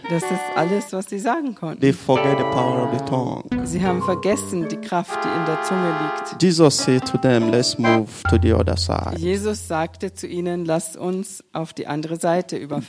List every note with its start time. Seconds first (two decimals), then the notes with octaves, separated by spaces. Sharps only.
0.04 A#4
0.22 D4 F#4
2.16 A2 C#3 G4 A4 D5 B5
3.52 G#1 C#2 F#2 B3
3.85 G2 C3 G#4 A#4 G#5
4.01 B4 C6 C#6
4.32 G2 G4 C#6
4.61 A3 G#4 D5 D#5
5.10 A3 F4 G4 G#4
6.79 C#4 D5 G#5
6.98 C4 G4
7.40 A3 D4 E4
7.84 D4 E4 D#5 G5 C6
8.25 F2 G5 F6